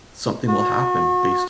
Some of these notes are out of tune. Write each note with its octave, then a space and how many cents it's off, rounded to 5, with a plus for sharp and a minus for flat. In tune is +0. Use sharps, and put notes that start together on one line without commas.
F#4 -35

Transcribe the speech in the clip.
something will happen based